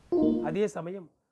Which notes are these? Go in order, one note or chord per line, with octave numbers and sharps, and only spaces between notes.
F4
D#4
A#3